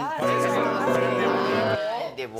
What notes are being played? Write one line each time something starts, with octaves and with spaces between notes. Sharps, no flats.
B2 C#5
G3 A#3 D4
B2 C5
G3 A#3 D4
A2